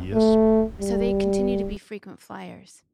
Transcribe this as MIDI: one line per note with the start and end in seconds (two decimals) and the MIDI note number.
0.14 0.64 57
0.81 1.73 55